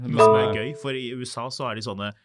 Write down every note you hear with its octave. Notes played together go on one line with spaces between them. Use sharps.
A4 E5 B5 D#6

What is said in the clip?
Noe som er eh, gøy, for i USA så er de sånne